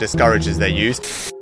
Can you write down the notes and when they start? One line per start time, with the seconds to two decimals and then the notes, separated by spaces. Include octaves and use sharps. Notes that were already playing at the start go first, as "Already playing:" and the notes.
0.14 D#2 E3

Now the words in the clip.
discourages their use.